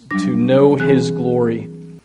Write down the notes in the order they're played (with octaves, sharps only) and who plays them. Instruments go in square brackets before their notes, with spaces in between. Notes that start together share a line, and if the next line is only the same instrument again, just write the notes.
[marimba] F#3 G3 D4 D6 A#6
E3 C4 G#4 G#5 F#6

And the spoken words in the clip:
to know his glory